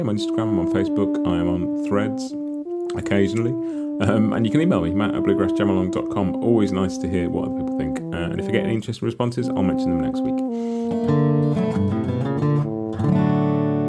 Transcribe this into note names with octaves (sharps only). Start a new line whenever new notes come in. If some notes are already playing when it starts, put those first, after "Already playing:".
E4
D4
D4
C4
D4
F4
E4
E4
D4
C4
D4
E4
E4
C4
E3
G3
C4
C4
A#3
A3
C3
A#2
A2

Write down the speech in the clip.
I'm on Instagram. I'm on Facebook. I am on Threads occasionally. Um, and you can email me, matt at bluegrassjamalong.com. Always nice to hear what other people think. Uh, and if I get any interesting responses, I'll mention them next week.